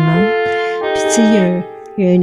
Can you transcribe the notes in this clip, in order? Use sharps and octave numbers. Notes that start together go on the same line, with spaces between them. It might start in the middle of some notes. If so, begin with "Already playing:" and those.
Already playing: F4
A4
D#4 G4
G#4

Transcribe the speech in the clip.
monde. Puis tu sais, il y, a, une